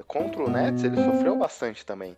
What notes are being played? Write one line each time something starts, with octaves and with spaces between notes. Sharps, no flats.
E4
B2
C4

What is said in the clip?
Contra o Nets, ele sofreu bastante também.